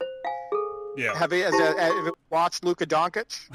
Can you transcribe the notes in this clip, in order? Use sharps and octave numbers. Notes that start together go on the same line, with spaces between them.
C5
F5 G#5
G#4 A4
D6
E4 G4 C5 A5
C#6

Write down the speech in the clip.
Yeah. Have you, has, uh, have you watched Luka Doncic?